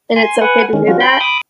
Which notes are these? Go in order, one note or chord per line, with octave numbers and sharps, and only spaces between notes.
G#5 C6
B4 F#5 G#5
D#3 G#3 C#4
F3 G3 C#4 F4 F#4
G5 B5 C6 G6
B5 D6 D#6